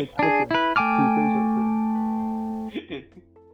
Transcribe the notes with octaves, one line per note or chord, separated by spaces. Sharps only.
D4 G#4
E4 B4
A3 G5 G#5 D6 F6